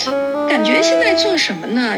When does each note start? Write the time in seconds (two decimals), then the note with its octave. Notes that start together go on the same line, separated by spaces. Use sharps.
0.06 C4
0.11 C#4
0.35 D4
0.58 D#4
0.81 E4
1.05 E4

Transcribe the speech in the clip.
感觉现在做什么呢？